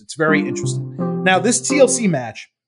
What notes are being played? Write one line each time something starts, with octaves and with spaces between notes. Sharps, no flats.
G3 D4 F4
C3
F3 C4 G4
C3
F3 C4 G4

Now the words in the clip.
It's very interesting. Now, this TLC match